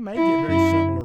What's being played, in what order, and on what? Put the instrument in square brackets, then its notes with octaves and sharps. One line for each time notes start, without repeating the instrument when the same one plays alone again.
[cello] E4
[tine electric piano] F#2 [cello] E4